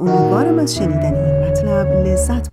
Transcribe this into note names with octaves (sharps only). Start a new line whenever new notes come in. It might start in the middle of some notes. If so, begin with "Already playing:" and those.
D#3 D#4 F#4 A#4
A#2
E2 D3 E3 E5
E1 C#5
D2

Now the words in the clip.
امیدوارم از شنیدن این مطلب لذت